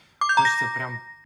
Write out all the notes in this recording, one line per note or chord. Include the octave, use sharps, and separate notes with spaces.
D6
G6
A#5
A#6